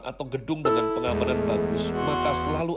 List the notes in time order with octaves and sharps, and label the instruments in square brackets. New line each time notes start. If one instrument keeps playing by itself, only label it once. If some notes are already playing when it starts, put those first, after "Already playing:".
[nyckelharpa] E4 [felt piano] A4 E6
[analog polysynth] E2 [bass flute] G#3 [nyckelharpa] A3
[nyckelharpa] F#4 C6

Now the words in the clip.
atau gedung dengan pengamanan bagus, maka selalu